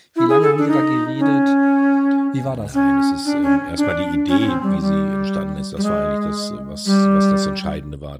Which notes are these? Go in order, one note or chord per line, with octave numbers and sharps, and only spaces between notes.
E4
G#4
A4
D4
D#4
C#4
C#4
D4
C#4
D4
C#4
C#4
C4
G3
G3
G3
G#3
G3